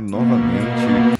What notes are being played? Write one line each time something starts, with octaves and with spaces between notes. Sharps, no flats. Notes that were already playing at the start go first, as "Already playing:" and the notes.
B2 A#3